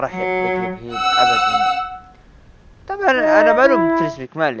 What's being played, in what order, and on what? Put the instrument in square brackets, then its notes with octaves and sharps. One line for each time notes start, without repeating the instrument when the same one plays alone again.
[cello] F#3
[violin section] F#5 E6
[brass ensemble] D#4
E4